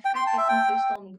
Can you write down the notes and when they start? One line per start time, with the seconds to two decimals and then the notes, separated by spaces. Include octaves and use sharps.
0.05 G5
0.16 C6
0.27 A5
0.38 E5
0.48 G5